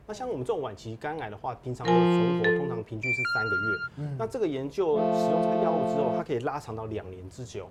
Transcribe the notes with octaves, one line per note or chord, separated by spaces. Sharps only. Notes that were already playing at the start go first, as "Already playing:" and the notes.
F3 A#4 G#5
A4
D7
F6
F3 A3